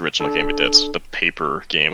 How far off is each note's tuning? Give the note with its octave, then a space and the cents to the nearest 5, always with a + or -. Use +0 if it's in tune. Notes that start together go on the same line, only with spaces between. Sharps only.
D4 +0 A4 -25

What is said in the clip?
original game it did. It's the paper game.